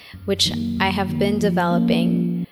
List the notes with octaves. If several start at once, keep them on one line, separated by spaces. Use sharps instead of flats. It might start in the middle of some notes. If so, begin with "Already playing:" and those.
F#2
D#3 F#3 A#3
F#2
D#3 F#3 A#3
F3
A#3 C#4
F3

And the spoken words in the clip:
which I have been developing.